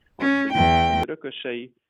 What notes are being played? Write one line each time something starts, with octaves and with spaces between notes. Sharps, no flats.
C#4
E2 G5